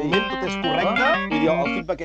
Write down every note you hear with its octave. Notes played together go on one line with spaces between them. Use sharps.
G3 C5
C4
G3
C4
G3
A#3 C#4 F5
D#5
G3 C#5
A#3 C#4
F3
A#3 C#4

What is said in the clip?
moment tot és correcte, vull dir, el feedback